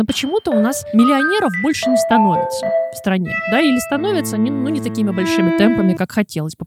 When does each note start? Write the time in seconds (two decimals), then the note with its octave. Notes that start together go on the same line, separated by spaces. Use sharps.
0.09 G7
0.52 D5
0.99 D#6
1.20 G6
1.54 B6
1.83 E5
2.11 A5
2.35 C5
2.63 E5
3.27 E5
3.92 A2
5.13 E4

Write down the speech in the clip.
Но почему-то у нас миллионеров больше не становится стране, да, или становятся не, ну, не такими большими темпами, как хотелось бы.